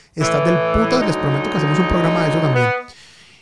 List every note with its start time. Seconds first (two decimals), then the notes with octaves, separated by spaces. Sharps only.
0.21 A2 E3
1.00 D2 F#3 D#4
2.54 B3